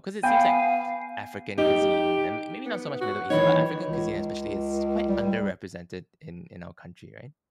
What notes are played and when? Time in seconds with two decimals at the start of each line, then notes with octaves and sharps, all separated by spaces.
0.23 B3 F5 G5 G#5
1.58 D#4 G4
2.66 B3
3.01 F#4
3.30 D#3 E3 D#4 C#5
3.87 C#2
5.09 G3